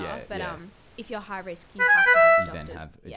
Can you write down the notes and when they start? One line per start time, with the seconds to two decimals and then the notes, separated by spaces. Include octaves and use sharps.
1.80 B4
1.88 G#5
1.97 G5
2.06 B4
2.15 E5